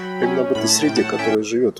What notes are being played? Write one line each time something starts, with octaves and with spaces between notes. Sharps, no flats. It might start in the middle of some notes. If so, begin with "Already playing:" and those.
Already playing: F#3 G5 B5
C#4
A2 B5
A5
G5
A2
F#5 A5
A5
C#4 E5 G5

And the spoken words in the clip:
а именно об этой среде, которая живет.